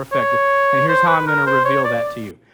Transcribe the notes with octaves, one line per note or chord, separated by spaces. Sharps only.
C#5
C5
B4
A#4
C5
C#5
D5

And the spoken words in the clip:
effective. And here's how I'm going to reveal that to you